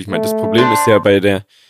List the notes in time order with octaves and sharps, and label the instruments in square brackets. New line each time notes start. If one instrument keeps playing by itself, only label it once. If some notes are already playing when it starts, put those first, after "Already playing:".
[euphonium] A3
[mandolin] D4 [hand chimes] C5 C6 G6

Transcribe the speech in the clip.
Ich meine, das Problem ist ja bei der